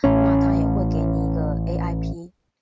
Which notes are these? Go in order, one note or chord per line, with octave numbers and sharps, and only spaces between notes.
A1 C#4